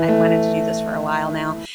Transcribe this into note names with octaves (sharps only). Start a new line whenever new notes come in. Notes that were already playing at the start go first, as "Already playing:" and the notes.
Already playing: E3
A3